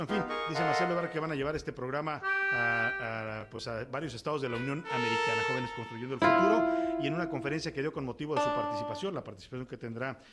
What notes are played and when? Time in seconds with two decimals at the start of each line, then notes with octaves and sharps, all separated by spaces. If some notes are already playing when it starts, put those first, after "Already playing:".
0.09 B3 D#4 F4 G4 F5
0.29 G#4 A#4 D#5 C#6
0.55 A4 A#4 D#5 F5 F#5 C6
2.23 G4
4.45 B4
4.87 A4 A#4
6.22 E4 F4
8.37 D4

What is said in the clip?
En fin, dice Marcelo Ebrard que van a llevar este programa a, pues a varios estados de la Unión Americana, Jóvenes Construyendo el Futuro, y en una conferencia que dio con motivo de su participación, la participación que tendrá